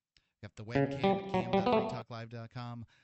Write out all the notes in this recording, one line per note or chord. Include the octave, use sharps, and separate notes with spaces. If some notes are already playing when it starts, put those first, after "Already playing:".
C#3
G3
F#3
G3
B3
A3